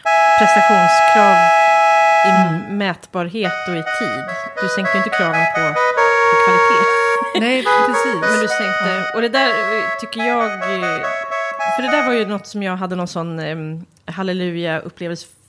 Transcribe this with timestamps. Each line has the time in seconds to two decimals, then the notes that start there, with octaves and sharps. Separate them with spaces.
0.06 E5 G#5
3.44 D#5 F#5
3.86 D#5 F#5
4.28 C#5 E5
4.56 B4 D#5
4.84 C#5 E5
5.12 D#5 F#5
5.33 E5 G#5
5.54 D#5 F#5
5.75 B4 D#5
5.97 A#4 C#5
7.65 G#4 B4
7.93 A#4 C#5
8.22 B4 D#5
8.50 D#5 F#5
9.34 C#5 E5
10.19 E5 G#5
10.40 D#5 F#5
10.61 C#5 E5
10.82 D#5 F#5
11.03 C#5 E5
11.31 C#5 E5
11.59 E5 G#5
11.80 G#5
11.87 D#5 F#5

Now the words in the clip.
prestationskrav i Mm. mätbarhet och i tid. Du sänkte ju inte kraven på, på kvalitet. Nej, precis. Men du sänkte, Ja. och det där eh, tycker jag, eh, för det där var ju något som jag hade någon sån um, halleluja-upplevelse